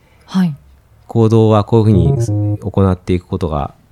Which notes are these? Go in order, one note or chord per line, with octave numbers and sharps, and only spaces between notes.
A#2
C#3
A#2
G#2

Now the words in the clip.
はい。行動はこういうふうに行っていくことが、